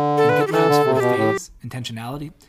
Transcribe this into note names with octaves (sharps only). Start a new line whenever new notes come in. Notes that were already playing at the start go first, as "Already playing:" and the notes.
Already playing: D3
A4
B4
A4
G4
E3 A4
D3
C3
A4
B2 G4
A2